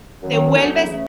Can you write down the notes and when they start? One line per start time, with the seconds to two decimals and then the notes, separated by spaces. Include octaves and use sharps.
0.22 F#2 D#3 F#3
0.53 F#2 D3 F#3 B3 D#4
0.85 C#3 E3 A3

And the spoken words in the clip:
te vuelves